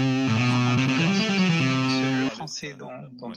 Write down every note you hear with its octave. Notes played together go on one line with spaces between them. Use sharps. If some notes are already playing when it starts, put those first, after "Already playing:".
Already playing: C3
A2
B2
C3
C3
E3
G3
A3
G3
F#3
E3
C3